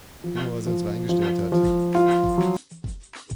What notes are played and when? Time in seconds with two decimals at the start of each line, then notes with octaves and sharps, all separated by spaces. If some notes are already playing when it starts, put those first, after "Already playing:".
0.24 F3
0.67 F3
1.09 F3
1.52 F3
1.95 F4
2.38 F#3